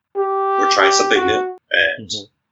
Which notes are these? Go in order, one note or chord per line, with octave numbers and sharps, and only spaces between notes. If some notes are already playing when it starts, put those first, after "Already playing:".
G4
G4
F#4